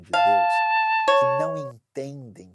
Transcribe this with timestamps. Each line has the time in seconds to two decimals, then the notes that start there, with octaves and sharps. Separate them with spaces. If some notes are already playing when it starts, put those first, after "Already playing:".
0.13 F5 A5
1.08 C#5